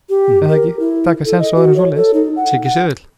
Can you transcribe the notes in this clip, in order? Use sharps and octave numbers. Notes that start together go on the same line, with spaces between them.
G4
A#4
E4
A4
D#5
F#4
C#5
A4
D#4
F#5
F#5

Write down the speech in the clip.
Mhm. eða ekki? Taka sens á öðrum svoleiðis. Siggi Sivil